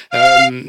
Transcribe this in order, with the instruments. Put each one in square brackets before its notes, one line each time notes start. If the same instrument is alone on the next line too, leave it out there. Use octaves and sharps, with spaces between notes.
[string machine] F5